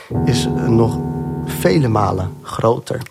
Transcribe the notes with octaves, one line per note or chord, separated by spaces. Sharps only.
D1 E2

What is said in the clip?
is nog vele malen groter.